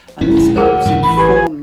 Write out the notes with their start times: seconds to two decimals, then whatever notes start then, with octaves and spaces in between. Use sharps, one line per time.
0.21 D#1 C#4 E4
0.37 A#1 G#3
0.56 D2 G#4 A#4 C5 F#5
0.85 G2 C#3 E3
1.03 A1 E3 B5
1.18 G4 B4 G#5